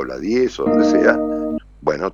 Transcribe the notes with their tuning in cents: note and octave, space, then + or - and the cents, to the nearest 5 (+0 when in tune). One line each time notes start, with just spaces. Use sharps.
A#3 +0 D#4 -25 D#5 +0